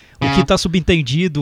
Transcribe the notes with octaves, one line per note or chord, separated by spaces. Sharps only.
C#3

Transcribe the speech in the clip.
o que tá subentendido?